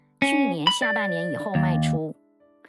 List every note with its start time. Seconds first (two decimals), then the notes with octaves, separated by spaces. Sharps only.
0.22 C#4
0.67 B5
0.82 D5
1.55 D#2